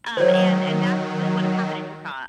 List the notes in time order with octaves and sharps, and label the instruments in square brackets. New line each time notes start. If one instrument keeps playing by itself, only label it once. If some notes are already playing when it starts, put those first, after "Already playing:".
[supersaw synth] D#3 F#3 [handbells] C5 C#5